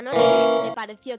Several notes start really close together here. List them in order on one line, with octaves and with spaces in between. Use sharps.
E3 A#3 C#4